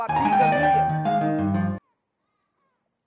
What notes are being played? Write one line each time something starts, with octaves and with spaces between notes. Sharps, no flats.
D#2 G#5
A#5
G#3 G#5
G5
D#3 D#5
D#2 D5
G5
D#2
D#3
G#3 F5
D#3
G2
F3